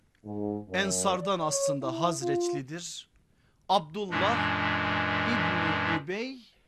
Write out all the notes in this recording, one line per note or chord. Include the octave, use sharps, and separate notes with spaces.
G#2
F#2
D5
C#5
E4
F4
F#2 A#2 E3 G#3 D4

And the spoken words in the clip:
Ensardan aslında Hazreçlidir. Abdullah İbni Übey